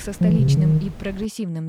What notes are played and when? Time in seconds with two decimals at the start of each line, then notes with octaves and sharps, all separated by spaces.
0.21 F3
0.30 E3
0.39 C3
0.48 C#3
0.57 D#3